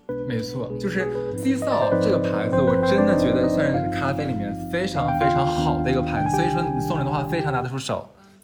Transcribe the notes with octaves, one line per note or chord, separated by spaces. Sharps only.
B1 B2 G#3 B3 D4 B4
B1 B2 G#3 B3 D4 G#4
G#4
B4
G#2 F3 C4 D#4
D#5
D5
C5
G#2 F3 C4 D#4 B4
G#1 G2 F3 C4 C5
B4
C4 C5
D4 D5
G#1 G2 F3 D#4 D#5
D#4 D#5
G#1 G2 F3 C4 D#4 F4 F5
G#1 G2 F3 C4 D#4
D#2 D#3 B3 D4 F5
G5
F4 F5
D#2 D#3 B3 D4
C2 C3 D#3 G3 D4 G5
G#5
G4 G5
C2 C3 D#3 G3 D4
D2 C3 D#3 G4 G5